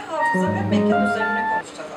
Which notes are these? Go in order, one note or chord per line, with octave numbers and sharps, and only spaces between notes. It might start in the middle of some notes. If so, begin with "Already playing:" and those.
A#5
F#3
G#2
G#3
F5
A5